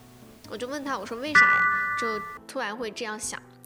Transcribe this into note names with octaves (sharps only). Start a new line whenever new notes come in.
D6 F#6 A6 B6